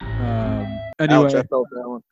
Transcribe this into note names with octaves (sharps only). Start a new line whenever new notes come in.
A1 G4 A#5
D#2 G#2 C4
E5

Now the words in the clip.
Um, anyway, Ouch, I felt that one.